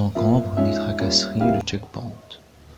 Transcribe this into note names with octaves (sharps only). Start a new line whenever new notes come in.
F3 A#3 F4 E5
G#2 F3 G#3 C#4 F4 E5
G3 A#3 C#4 F4
C3 E3 A#3 E4 G4 F5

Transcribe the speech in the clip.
encombre ni tracasserie, le checkpoint.